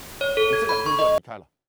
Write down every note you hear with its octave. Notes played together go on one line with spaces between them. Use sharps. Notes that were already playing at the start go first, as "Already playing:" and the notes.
C#5
A4
G#6
B5
C#6
D#5